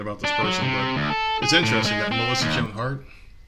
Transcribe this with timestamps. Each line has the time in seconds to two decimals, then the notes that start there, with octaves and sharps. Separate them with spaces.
0.24 D4
0.44 F#3
0.62 C3
0.96 D2
1.10 A4
1.43 G#4
1.63 A2
1.86 G#3
2.12 C4
2.42 D#2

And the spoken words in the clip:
about this person. But it's interesting that Melissa Joan Hart,